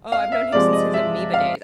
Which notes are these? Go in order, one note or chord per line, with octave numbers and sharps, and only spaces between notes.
F5
E5
C3 F3 G#3 D5
D#5
E5
F5